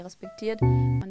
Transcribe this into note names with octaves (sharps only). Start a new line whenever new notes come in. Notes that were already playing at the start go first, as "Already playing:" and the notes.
E5
D#2 B2 C#4 F#4 A5 C#7